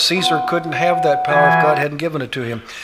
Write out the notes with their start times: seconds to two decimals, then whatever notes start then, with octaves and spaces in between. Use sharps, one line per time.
0.16 B3 F4
0.66 F#5
1.29 E3 F4 F#4 B4 G#5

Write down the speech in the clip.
Caesar couldn't have that power if God hadn't given it to him.